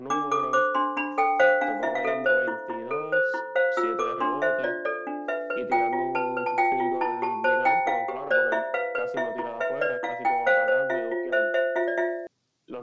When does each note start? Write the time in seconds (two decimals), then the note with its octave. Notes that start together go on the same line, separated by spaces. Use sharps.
0.10 D4 D6
0.31 A4 D6
0.53 C5 D6
0.75 D4 C6
0.97 D4 B5
1.18 A4 G5
1.39 C5 F5
1.61 D4 F5
1.83 E4 E5
1.95 F5
2.05 A4 E5
2.26 C5
2.48 E4
2.70 E4
2.91 A4
3.12 C5
3.34 E4
3.55 C5 F5
3.77 F4 E6
3.99 A4 D6
4.20 D4 C6
4.42 C5 E5
4.64 F4 D5
4.85 A4 D5
5.07 D4
5.28 B4 E5
5.50 B4
5.72 F4 G5
5.93 F4
6.15 B4 A5
6.37 B4
6.46 A5
6.58 F4 G5
6.80 F4
7.01 E4 A5
7.22 G4 A5
7.44 C5 A5
7.65 E4 G5
7.87 E4 F5
8.08 G4
8.31 C5 D5
8.52 E4 E5
8.74 B4 F5
8.95 B4
9.17 E4 E5
9.39 E4
9.60 B4 E5
9.81 B4 D5
10.03 E4 F5
10.25 E4 G5
10.46 C5 F5
10.68 C5
10.89 F4 E5
11.12 F4
11.33 C5 E5
11.54 C5 E5
11.76 F4 E5
11.88 D5
11.98 F4 E5